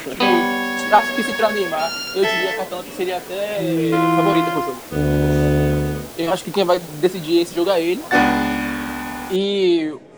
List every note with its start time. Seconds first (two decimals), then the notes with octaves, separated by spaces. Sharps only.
0.20 G3 B3 C#5
1.79 F6
2.22 A4 E5
3.58 E3
3.92 F4
4.92 D2 B3
8.11 C#2 B3 D4 F#4 F#5 A6